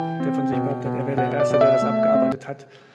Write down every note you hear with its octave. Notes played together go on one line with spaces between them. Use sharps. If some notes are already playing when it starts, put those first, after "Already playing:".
Already playing: E3 G5
C4
B2
B2
B2 F#5
D5
B2 D5
E5
A3
C4